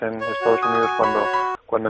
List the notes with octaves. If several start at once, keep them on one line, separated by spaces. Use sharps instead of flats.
C#5
F#4
G#5 D#6
D#6
F#4 C#6
C#5 B5
F#4
B5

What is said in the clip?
en Estados Unidos cuando, cuando